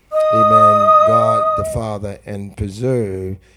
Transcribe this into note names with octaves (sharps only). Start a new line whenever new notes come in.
D#5 D#6